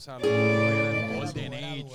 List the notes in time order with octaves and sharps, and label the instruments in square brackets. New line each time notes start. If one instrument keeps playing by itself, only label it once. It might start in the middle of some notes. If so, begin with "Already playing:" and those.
[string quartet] A2 D5 [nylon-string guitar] C#4 G#4